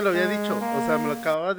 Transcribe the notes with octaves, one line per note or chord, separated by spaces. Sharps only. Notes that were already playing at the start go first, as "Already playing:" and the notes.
G#3
A#3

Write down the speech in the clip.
lo había dicho. O sea, me lo acababas